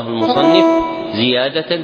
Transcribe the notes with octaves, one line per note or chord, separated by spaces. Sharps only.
E4
B3
F#4
E4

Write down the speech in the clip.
المصنف زيادة